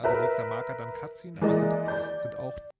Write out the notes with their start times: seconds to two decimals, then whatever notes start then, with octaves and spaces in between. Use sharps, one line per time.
0.04 A#4 B4 E5
1.41 E3 G#3 A#3 D5 D#5
1.88 D5 G6